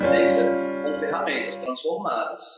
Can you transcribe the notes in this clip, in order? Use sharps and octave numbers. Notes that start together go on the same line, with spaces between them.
G3 C#4 F4